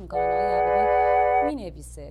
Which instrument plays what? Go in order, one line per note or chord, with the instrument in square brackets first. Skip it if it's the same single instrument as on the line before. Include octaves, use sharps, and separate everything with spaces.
[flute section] G#4 B4 D5 F#5